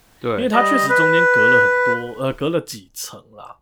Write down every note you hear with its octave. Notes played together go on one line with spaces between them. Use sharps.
G3 D#5
B4